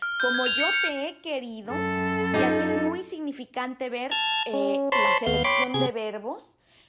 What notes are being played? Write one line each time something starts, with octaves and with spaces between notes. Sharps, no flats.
F6
G6
G#6
F7
C#7
C#7
F#2 A4
D#4 F4 G4
A5 F6 G#6
C#4
C5 C#5 A5 B5 C6
D#2 B3 F5 G6
C#5 G5 B5 C6 D6
C3 G#4 G#6